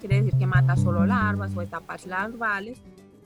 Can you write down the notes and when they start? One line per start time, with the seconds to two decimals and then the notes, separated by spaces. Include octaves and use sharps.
0.11 C3
0.33 C3
0.55 C3
0.77 G2
0.99 G3
1.21 G2